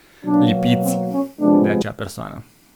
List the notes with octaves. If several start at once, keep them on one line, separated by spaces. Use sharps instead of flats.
B2 F#3 A#3 D4
C4
C#4
C3 F3 G#3 B3 D4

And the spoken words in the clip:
lipiți de acea persoană.